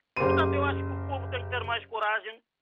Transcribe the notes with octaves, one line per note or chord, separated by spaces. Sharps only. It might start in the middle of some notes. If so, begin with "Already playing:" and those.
F#1 G4 A#4 C5 C6 D#7